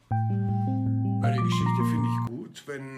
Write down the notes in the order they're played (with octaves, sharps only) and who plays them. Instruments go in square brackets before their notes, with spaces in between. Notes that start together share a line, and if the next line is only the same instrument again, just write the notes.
[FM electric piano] A2 G5
G3
A2
C4
A2
G3
A#2 F5
F3 D6
C6
A#2
A#5
A#3 C6
A#2